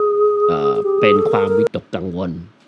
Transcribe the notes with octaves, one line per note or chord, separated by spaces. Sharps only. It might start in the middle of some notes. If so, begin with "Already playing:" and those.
Already playing: G#4
G#4
G4
G#4
A4
A#4
A#4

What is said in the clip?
เอ่อเป็นความวิตกกังวล